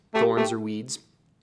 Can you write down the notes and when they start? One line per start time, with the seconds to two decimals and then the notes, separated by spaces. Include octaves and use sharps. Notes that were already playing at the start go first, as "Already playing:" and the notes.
0.14 A3 G4
0.37 A3 G4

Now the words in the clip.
thorns or weeds.